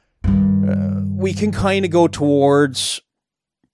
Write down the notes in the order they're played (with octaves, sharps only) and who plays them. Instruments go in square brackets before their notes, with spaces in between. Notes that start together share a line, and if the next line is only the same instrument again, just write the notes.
[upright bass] G2 D#3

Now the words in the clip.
uh, we can kind of go towards